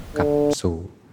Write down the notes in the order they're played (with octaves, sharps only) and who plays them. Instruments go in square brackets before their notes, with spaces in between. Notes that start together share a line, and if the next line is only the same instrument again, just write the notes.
[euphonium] D3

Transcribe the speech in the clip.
กลับสู่